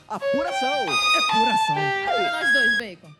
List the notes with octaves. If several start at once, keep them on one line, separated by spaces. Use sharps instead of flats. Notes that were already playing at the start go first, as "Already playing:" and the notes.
C#5
G5
D#6
A5
G4
F5
G#6